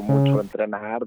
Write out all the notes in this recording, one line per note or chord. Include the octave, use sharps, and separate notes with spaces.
C#3